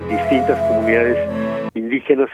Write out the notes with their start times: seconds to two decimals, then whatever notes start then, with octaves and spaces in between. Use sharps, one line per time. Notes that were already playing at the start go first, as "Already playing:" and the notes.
Already playing: F2 C3 E3 G#3
0.10 F5
0.23 E5
0.33 F5
0.56 E5
0.81 E5
0.87 D#5
0.94 E5
1.03 D5
1.27 C3 E3 A3 C#5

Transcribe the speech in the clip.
distintas comunidades indígenas